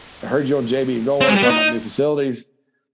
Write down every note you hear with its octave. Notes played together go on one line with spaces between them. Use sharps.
C4
G#3
G3
B3
D#4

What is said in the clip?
I heard you on JB and Goldwater talking about new facilities.